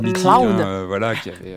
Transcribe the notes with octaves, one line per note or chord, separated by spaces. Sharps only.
F#3